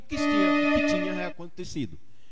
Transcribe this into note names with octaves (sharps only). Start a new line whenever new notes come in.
D4 D#5